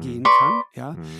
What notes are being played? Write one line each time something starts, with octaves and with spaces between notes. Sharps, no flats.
B4 D5 C6 C#6